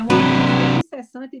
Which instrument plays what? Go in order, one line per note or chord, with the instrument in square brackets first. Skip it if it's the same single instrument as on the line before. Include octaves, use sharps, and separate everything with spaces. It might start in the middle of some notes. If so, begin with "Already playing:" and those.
[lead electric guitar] C3 D4 [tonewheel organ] E3 A#3 C4 [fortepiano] F#3 [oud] B4